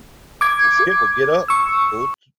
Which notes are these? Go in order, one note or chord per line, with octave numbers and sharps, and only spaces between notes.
D6 G#6
C#6 E6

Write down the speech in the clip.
mm-hmm. Skip will get up, go